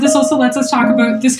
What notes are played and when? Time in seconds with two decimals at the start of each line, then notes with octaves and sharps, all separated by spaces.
0.05 D#5
0.80 A3 C4 D#5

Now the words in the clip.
this also lets us talk about this